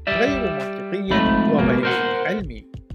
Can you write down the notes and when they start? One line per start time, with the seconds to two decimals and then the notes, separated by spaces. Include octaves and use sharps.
0.07 G3 D5 E5
1.10 F2 G#2 A3 B5
1.58 G#2 B2 A#3
1.83 A#4 C5 F#5